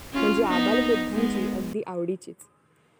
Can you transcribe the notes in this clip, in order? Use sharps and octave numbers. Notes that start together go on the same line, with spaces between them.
C#4 F4
B3 D#4
G#3 B3